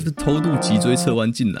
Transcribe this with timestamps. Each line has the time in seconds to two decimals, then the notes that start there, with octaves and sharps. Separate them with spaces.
0.17 D4
0.26 E4
0.35 D4
0.44 D#3
0.53 F3